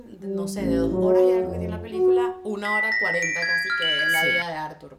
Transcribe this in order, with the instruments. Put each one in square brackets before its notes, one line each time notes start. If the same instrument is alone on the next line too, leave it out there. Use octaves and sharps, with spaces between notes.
[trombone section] G3
A1
F#3
F2
F#4
[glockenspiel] B6
A#6
D7
G#6
F6
F#7
G#6
C#7